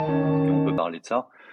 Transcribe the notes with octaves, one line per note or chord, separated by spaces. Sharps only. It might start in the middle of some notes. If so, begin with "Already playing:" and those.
Already playing: D#3 A5
C#4
D#3